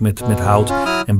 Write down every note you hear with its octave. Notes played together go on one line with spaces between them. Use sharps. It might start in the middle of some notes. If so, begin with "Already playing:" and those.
B2
C#4 F4
F#3 E4 D#6 F6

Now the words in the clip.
met, met hout. En